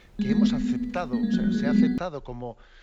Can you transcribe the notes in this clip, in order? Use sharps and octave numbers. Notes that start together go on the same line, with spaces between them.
G#3
A#3
B3
A#3
G#3
F#3
F#3
G#3
B3
B3